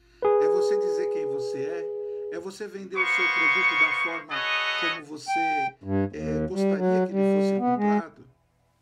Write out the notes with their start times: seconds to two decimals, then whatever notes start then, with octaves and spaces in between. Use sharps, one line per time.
0.22 G#4 B4
2.96 A#3 B3 C5 C#6
4.31 F#4 G#4 A4 B4 C#5 D#5
5.29 G5
5.84 G2
6.13 D#2
6.53 G3
6.77 F#3
7.11 G3
7.58 B3
7.77 G#3